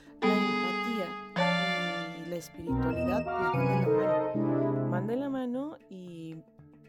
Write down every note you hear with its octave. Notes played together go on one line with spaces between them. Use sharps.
G3 B3 G#4 A4
F3 C#5 D5 F5 A5
B1 B2 C4 A#4
E2 D#5 E7
F#4 F5 A#5 D6 F6
F#2 C3 B4 G#5 C#7 D#7
D#4 A4 A#4 C5 D#5
C3 G#3 D4 E4